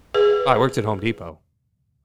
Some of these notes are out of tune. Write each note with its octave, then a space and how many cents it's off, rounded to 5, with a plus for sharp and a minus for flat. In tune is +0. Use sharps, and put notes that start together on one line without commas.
G#4 -10 B4 +0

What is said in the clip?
I worked at Home Depot.